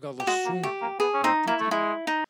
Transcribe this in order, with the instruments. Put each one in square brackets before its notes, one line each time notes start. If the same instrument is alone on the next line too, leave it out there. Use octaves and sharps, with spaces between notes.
[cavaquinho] G4
[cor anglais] G#3 [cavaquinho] F#4
[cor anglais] A#3
[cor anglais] A3 [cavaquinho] G4
[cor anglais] A#3
[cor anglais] B3 [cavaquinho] G#4
[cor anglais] C#4
[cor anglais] C4 [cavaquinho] D#4
[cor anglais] A#3 [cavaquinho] E4
[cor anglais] A3
[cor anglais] G#3 [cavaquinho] E4
[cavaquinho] D#4